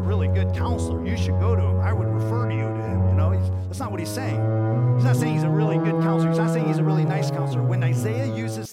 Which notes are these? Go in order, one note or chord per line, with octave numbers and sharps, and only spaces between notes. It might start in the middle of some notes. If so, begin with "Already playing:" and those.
Already playing: F#2
E2
F#2
A2
F#2
G#2
A2
B2
D#3
E3
D#3
C#3
B2
A2